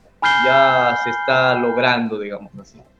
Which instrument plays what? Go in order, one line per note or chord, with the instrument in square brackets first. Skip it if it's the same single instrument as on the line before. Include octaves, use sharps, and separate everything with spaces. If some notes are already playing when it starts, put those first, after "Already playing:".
[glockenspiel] G#5 B5 F6 G6 C7 G7